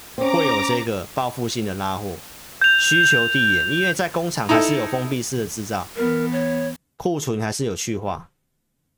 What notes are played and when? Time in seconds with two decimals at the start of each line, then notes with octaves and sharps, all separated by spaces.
0.18 C4 C#4 A#5 D6
2.61 G6 F7
4.49 D#4 E4 A4
5.96 E3 B3 A#4
6.32 C#5